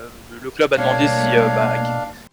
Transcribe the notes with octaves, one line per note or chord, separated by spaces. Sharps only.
B2 G3 A3 A#3 D4 C#5 F5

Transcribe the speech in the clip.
le, club a demandé si, euh, bah,